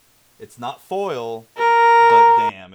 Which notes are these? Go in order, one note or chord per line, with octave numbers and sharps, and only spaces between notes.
A#4
A#5